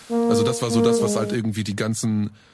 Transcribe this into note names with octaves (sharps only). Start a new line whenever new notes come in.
A#3
A#3
G#3